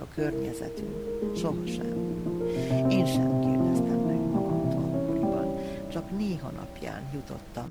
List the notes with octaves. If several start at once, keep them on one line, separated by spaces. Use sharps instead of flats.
E4
A#4
A#4
A#4
G#3
A#4
A#4
G#3
F3
F3
A#3
A#3
F3
F3
F3
A#4
C3
C3
C4
C4
C3
C3
C4
F3
A#3
A#3
E3
E3
G3
E3
C3
E3
C#4
E4
G3
C#4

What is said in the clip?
a környezetünk. Sohasem. Én sem kérdeztem meg magamtól akkoriban, csak néha napján jutottam